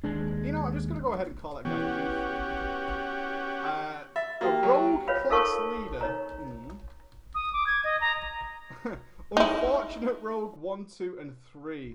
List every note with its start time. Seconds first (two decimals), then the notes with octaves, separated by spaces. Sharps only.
0.04 D#2 G#3 D4
1.65 E3 B3 C#4 F#4 G4
4.16 E5 A6
4.41 A#3 F#4 G4 G5
4.63 F#3
5.08 F4 B4 C#5 F5 B5
5.30 D#4 A4 A#4 F5 A5 C#6
6.01 D#4 C#5 A#5
7.35 D#6
7.53 D6
7.67 G#6
7.84 D#5
8.01 A#5
9.37 D#4 E4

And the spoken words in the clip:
You know, I'm just going to go ahead and call that guy Keith. Uh, a rogue class leader. Mm. Unfortunate rogue 1, 2, and 3.